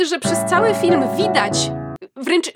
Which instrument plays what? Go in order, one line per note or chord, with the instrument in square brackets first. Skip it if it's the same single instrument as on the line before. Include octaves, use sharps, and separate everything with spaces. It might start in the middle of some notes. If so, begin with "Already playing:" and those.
[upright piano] A2 G3 C#4
A2 G3 C#4
A2 G3 C#4 F#4
A2 G3 C#4 F#4
E2 C#3 E3 B3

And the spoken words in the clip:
że przez cały film widać wręcz